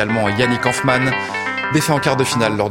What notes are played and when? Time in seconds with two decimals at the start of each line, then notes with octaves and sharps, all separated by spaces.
0.09 G2 D4
0.25 G2 D#4
0.43 G3 F#4
0.60 C4
0.66 G4
0.78 G3
0.89 A4
0.94 C4
1.02 F#4
1.12 G2 G4
1.29 G2
1.34 A4
1.46 C4
1.58 C5
1.63 G3
1.80 G3
1.97 G3
2.14 G2
2.32 D3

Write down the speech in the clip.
allemand Yannick Hanfmann. Défait en quart de finale lors